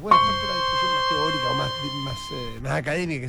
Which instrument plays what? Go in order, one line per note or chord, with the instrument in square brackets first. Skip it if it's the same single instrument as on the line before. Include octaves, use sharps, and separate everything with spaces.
[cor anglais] C5 [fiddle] C6 [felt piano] C#6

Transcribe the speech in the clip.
Bueno, es parte de la discusión más teórica o más, más, eh, más académica que